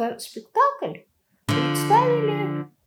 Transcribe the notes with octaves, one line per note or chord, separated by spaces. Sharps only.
D3 F3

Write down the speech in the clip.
спектакль представили Э,